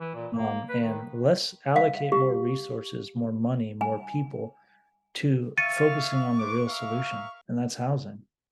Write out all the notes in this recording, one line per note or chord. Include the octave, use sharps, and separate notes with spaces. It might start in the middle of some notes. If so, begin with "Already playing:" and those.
E3
A#2
A#3
B4
D#3
F5
G4
G#5
E5 F5 C#6 A6 C#7 D#7
B4 C5 D6
A#4 E5 F5